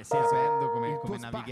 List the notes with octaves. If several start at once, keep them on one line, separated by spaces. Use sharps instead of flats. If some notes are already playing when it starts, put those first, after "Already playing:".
A#4 D#5 F5 A#5